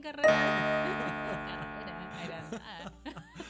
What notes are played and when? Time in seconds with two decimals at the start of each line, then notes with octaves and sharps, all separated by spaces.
0.24 D2 D#5 A#6